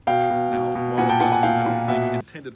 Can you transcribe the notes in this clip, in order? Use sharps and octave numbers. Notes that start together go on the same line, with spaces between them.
B2 F5 G5
B2
B2
B2
A#2 F#5 G#5
G5 A5
A#2 F#5 G#5
F#5 G#5
A#2 F5 G5
A#2
B2 E5 F#5